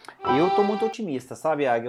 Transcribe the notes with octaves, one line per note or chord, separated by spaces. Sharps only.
G4 G5 B5 E6